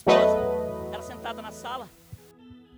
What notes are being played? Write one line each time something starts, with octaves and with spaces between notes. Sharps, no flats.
E2 F#3 A3 B4 D#5